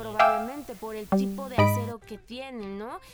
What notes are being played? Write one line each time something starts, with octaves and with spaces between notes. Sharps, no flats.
E5 F5 G5 G#5 D6 E6
G3
G#2 D#5 B5 D7